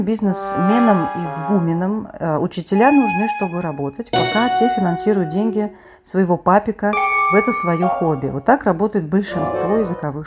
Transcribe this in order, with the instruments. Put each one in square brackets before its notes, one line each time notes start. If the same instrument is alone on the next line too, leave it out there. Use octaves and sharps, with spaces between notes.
[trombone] G3
[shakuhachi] G#5
[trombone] C#3
[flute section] G#5
[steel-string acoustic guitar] F#4 F#5
[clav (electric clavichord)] G#4 G5 [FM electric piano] D6 C#7
[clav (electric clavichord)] C#5 F5 G5
[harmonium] E2 G#2 E3 F#3 F4 D5
F#4 A4 C5 D5
G#2 D#5
B4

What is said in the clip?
бизнесменам и вуменам э, учителя нужны, чтобы работать, пока те финансируют деньги своего папика в это свое хобби. Вот так работает большинство языковых